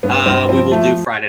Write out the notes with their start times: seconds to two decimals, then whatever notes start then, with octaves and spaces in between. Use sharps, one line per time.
0.03 G2 B3
0.26 G2 C4
0.49 F3 C4
0.71 F3 A3